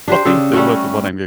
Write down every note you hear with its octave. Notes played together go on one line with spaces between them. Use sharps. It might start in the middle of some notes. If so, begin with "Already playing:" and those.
D4 G4 C5
C#3 D4 G4 A4
G3 A3 C#4 F#4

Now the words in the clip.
patente on võetud varemgi,